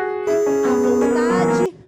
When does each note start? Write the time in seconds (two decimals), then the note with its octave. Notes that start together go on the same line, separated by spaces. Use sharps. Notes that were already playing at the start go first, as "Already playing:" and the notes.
Already playing: F#4 G#4
0.27 E4 G#4
0.46 C#4
0.65 B3
0.83 B3
1.01 C#4 A#4
1.11 B3
1.30 F#3
1.39 E3
1.48 A#3